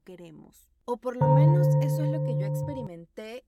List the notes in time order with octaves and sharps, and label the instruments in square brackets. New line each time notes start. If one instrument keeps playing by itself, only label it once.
[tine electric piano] D3 C5 A#5